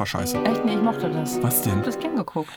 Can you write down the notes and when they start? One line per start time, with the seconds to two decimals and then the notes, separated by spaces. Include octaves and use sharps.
0.18 B3
0.34 D4 G4 B4
0.51 G#3
0.67 C#4 F4
0.84 C#3
1.01 F#3 B3
1.17 B3
1.33 D#4 F#4
1.50 G3
1.66 C4 F4
1.82 G3
2.00 B3 E4